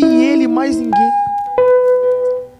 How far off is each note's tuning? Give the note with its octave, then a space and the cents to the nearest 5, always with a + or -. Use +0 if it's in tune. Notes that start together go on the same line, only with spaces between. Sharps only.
E4 -35
G#5 -35
B4 +20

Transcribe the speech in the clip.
e Ele, mais ninguém.